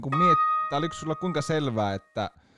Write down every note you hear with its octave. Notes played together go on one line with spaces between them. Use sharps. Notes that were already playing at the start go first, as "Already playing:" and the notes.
D#5 C#6 D#6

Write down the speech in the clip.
kuin miet, tai oliko sulla kuinka selvää, että